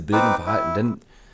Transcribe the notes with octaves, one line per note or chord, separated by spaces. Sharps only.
C4 D#4 B4 D6
E4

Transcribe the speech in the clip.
bilden und verhalten. Denn